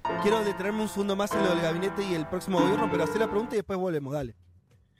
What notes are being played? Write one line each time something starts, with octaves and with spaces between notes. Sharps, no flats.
A2 F3 A#5
C6
A#5
E2 E3 G3 C6
G2 D3 F3 A#5
A5
A4
A#4
A4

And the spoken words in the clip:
quiero detenerme un segundo más en lo del gabinete y el próximo gobierno, pero hacer la pregunta y después volvemos, dale.